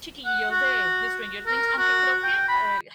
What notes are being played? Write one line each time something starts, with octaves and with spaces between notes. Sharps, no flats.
F#5
F#4
A#4
F#4
G5
B5